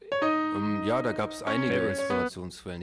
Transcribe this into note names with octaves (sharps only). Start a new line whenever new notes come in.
C#5
D#4 D#5
C#4 C#5
C#5
B3 B4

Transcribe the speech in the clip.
Ähm, ja, da gab es einige Favorites. Inspirationsquellen.